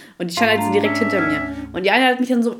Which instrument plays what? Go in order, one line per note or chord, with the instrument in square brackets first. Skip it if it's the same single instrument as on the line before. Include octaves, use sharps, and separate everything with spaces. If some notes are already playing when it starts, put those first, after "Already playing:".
[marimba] G#2 A3 [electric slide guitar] F4
[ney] D4 [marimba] A#5
[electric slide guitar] C#4 [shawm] E5
[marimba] D2 F6 G#6